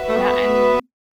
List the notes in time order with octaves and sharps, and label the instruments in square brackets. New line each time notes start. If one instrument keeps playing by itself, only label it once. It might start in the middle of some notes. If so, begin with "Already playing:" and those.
Already playing: [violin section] F#4 B4 E5
[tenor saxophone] A3
B3